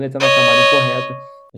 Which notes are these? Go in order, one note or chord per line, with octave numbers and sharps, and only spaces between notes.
C#5 D#5